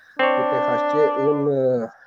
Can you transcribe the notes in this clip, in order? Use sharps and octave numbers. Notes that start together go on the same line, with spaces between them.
C4 D4 C#5